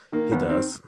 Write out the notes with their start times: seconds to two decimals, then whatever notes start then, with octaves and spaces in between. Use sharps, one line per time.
0.12 D#3 A#3
0.32 D#2 B3
0.49 D#3 C4